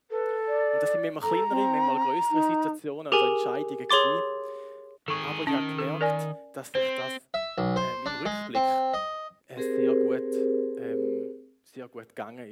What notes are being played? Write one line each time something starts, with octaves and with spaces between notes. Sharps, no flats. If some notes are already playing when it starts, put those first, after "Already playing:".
A4 B4
D5
A4 A#5
C4
D#4
G4 G#4 A#4 G#5
G#4 C#5 C6 D6 A6
D#3 G#4 A4 C#6
D#3 C#4
A4
A#4 D5 G#5
C4 C5
E5
B1
C5
D4
G#3
C4
D#5
C4 G4 G#4 A#4 C5